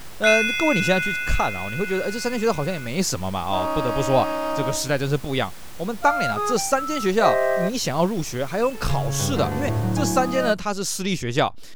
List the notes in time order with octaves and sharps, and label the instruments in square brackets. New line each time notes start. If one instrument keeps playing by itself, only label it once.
[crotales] F#6 C7 D#7 E7
[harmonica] C#4 D#4
[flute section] F5 F6
G#4 D#6
G5
E6
G4 C5 D#5 E5
[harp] E7
A4
C#3
C#4
G2
D2
D4
A2
F#3
G#5
D#6
D#5